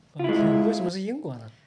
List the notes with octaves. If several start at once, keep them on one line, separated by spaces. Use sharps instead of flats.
G#3 E4 F4